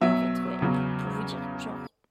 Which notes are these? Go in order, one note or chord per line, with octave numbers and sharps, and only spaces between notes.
B1 B2 F#3 E5
E2 C#3 F#3